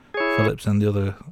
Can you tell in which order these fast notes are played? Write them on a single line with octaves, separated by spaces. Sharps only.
G#4 C#5 E4